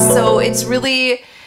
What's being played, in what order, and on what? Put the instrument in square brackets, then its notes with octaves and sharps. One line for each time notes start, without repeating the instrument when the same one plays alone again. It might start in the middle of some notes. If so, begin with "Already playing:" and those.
Already playing: [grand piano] B2 F#3 A3
[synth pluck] B4 C#5
A#4 C5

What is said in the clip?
So it's really